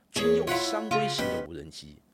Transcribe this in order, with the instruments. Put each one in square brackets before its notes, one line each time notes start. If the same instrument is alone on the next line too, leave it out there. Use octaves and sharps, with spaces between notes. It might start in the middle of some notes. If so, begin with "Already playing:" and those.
[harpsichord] E2 C#5 [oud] G#4
[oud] E4 F4 [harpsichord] C#5 F#5 B5
[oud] C#3 F4
[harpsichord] B2 G4 B4 [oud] C#4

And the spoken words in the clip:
军用商规型的无人机，